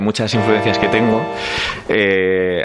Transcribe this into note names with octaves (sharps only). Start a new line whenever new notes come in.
A2 G3 E4 A#4 F5 A5